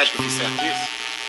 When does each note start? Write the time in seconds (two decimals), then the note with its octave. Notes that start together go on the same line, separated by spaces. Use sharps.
0.19 C3
0.59 F#5